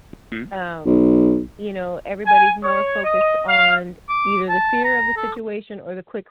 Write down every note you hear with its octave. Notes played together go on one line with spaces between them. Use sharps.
B1
G#5
C#5
D#5
F5
D6
A5
A#5
A4